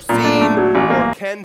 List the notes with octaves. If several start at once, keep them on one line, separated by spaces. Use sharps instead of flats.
A#2
D4
A3
F#3
A1
A#3